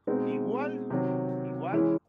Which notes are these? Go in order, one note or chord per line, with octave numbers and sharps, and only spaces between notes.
B2 G#3 C4 D#4
C3 D#3 F#3
E3 G#3 C#4 E4